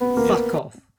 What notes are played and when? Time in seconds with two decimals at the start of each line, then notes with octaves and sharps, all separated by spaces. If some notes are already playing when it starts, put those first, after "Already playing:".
Already playing: B3
0.17 A#3